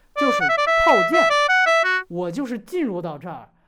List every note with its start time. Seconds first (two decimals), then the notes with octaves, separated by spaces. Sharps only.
0.17 D5
0.41 F#5
0.49 E5
0.58 D5
0.67 E5
1.13 E5
1.30 D5
1.49 F#5
1.66 E5
1.84 F#4